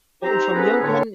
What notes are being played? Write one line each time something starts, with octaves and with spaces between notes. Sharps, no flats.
C4 D#4 G4 C5 A#5
B3 C#4 E4 G#4 A4 B4
A2 D3 C4 D4 C#5